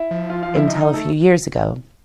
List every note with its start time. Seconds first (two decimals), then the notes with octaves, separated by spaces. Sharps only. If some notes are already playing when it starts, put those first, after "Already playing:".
Already playing: E4 E5
0.11 F3
0.30 F4 F5
0.43 F4 F5
0.55 E4 E5
0.68 D#4 D#5
0.80 D#4 D#5
0.94 A3 A4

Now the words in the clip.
until a few years ago,